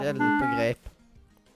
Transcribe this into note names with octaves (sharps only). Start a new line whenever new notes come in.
D4
C#4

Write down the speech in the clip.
helt på greip.